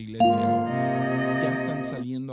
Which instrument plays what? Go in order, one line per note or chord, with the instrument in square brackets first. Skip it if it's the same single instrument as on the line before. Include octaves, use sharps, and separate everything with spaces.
[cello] G#2 D3 [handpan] A#3 F4 [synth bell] F5
[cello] C3 D#5